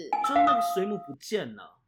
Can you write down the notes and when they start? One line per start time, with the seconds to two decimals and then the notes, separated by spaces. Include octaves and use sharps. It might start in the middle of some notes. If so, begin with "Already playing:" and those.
0.13 G#5
0.24 E6
0.36 F5
0.47 D#6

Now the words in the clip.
就是那个水母不见了。